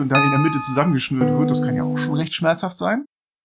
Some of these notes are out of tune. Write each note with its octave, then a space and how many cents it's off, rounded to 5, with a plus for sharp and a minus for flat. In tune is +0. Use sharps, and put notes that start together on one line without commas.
A5 -35 D#6 +0
D#3 -45 B3 +10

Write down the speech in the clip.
und dann in der Mitte zusammengeschnürt wird. Das kann ja auch schon recht schmerzhaft sein.